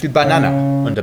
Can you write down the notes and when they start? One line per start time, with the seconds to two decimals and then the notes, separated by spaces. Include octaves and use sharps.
0.23 C#3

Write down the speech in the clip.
viel Banana. Und der